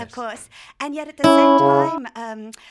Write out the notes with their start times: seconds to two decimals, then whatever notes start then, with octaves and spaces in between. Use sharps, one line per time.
1.24 C#4 E4
1.60 C#3